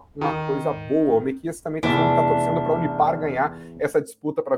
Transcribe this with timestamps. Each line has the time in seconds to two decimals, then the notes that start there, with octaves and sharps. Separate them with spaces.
0.21 D#3
1.83 F1 E2 E3 D4 B6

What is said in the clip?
uma coisa boa. O Mequias também está falando que está torcendo para a Unipar ganhar essa disputa para